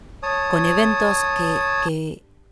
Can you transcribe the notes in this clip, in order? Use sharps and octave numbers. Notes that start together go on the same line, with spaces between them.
C#5 A5 D#6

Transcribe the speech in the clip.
con eventos que, que